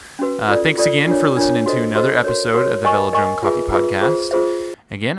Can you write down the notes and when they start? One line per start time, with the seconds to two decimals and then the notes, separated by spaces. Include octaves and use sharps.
0.19 C#4 F#4 B4
0.48 F4 A4 D5
0.78 F4 A4 D5
1.07 D4 F4 A#4 C#5
1.37 D4 F4 A#4 C#5
1.66 F#4 A4 C5 D#5
1.95 F#4 A4 C5 D#5
2.24 F#4 A#4 C#5
2.54 F#4 A#4 C#5
2.84 A#4 D#5 G#5 C#6
3.13 A#4 D#5 G#5 C#6
3.43 F4 G#4 B4 E5
3.72 F4 G#4 B4 E5
4.01 F4 G#4 C5 E5
4.31 F4 G#4 C5 E5